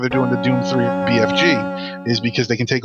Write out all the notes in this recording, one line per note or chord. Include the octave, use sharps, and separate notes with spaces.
F#3 C#4